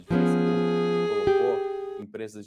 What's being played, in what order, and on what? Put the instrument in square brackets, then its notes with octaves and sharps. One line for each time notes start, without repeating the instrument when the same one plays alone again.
[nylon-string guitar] F3 B3 C#4 [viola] G#4
[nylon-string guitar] G4